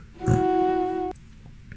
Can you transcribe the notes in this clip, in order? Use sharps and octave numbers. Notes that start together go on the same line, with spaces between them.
E4 F#4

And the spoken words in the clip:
啊。